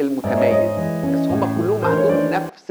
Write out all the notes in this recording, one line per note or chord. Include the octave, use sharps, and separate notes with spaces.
G#2 D5 E5
C#5 D#5
G#3 C#5 D#5
E3
C#4
A2
A3
E3 A#4 C5
C#5
D4 C5 D5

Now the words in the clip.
المتميز. بس هم كلهم عندهم نفس